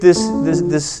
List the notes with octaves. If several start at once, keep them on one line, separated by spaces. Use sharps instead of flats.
A3
C#4
F3